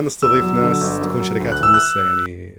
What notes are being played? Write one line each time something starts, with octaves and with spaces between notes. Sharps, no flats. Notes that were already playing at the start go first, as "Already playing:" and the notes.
E2 E6
F#3
D3
G1
F#2
F#3
D2
F#6
E3 E6
F#6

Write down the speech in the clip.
نستضيف ناس تكون شركاتهم لسه يعني